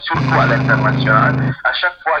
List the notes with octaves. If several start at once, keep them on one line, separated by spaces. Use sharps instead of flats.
D#2 C3